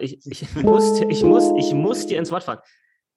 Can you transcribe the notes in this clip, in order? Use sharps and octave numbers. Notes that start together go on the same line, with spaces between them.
G#3 A4
D#4 F4 G#4 A4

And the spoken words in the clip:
Ich, ich, muss, ich, muss, ich muss dir ins Wort fallen.